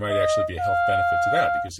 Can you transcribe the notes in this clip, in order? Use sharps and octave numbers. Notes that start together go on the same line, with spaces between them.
D#5
F5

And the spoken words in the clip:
might actually be a health benefit to that because